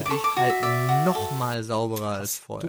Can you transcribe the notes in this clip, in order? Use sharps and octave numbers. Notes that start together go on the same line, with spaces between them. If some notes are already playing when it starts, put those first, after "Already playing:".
D6
A4 C#6
D6
F#4
E5
D5 E5
F#4
A4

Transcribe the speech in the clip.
du dich halt noch mal sauberer hast als vorher.